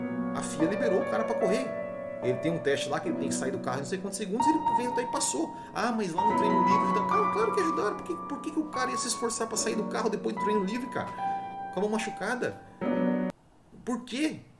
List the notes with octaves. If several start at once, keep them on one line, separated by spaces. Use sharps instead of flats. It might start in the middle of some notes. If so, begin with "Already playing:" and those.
Already playing: A#2 F#3 B3 C#5
D5
C#5
C#5
D5
E5
D5
F#3 B3 E4
A#5
A#5
A#5
F#3 B3 E4 B5
B5
B5
C#6
B5
D6
C#6
F#3 A#3 D4
B5
G5
F#3 B3 D4